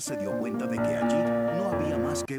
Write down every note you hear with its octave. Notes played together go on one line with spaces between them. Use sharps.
D4 D5
C5
A#2
G4
A#3
C5
A#1 D5
A#2
A#3
A#3
F2
F3